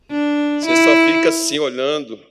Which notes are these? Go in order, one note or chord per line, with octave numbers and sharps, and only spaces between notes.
D4
E4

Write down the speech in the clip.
Você só fica assim olhando.